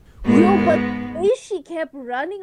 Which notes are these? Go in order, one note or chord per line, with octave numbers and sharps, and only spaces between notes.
G#2 G#3 B3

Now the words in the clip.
where, Yo, uh, is she kept running?